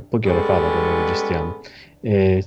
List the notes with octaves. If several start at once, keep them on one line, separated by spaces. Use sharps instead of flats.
G3 G#3 B3 C#4 G#4 A4